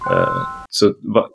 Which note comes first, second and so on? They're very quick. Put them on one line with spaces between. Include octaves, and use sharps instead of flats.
C6 F#6 G5 E6